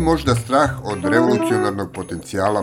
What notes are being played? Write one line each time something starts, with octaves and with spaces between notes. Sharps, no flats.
D4
E4
G#3
E4
F#4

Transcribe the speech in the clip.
možda strah od revolucionarnog potencijala